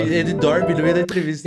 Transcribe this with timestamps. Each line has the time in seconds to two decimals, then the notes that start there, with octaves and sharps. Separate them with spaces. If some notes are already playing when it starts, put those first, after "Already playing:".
Already playing: A2 D3 A4
0.09 A1
0.24 G2
0.39 B3 B4
0.54 G2
0.61 E5
0.69 E3
0.83 B3 C5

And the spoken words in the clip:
Ele, ele dorme no meio da entrevista.